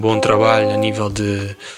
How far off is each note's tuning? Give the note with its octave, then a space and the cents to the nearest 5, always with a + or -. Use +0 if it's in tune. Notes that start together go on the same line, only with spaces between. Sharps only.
C4 +15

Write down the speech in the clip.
bom trabalho a nível de